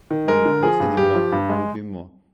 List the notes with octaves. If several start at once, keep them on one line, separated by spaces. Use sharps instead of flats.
D#3
G#3 A#4
D3
F3 G#4
G2
G2 G4
F3
G2
G#3